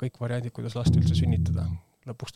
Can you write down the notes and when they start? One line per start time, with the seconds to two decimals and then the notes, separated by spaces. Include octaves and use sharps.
0.86 F2 A#2 D#3 E3